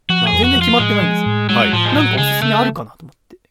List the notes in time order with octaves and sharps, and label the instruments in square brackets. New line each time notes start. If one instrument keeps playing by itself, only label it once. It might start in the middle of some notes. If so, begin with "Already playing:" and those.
[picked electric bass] F3 [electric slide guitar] F#4
[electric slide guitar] G#4
[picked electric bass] F2
[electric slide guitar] F#4
[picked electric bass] F3
[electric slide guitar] F4
[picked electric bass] A2 [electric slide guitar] G#3
[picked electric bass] F3
A2
[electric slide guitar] F#3 [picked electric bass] G#3
[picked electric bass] A2 [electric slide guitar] F3
[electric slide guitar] G#3
[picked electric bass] A2 [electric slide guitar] F#3
[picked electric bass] C#3 [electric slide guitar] G#3
[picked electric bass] C#3 [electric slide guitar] A3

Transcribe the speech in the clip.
全然決まってないんですよ。はい。なんかおすすめあるかなと思って。